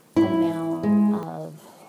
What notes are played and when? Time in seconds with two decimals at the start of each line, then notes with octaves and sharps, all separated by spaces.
0.16 E4
0.83 G#3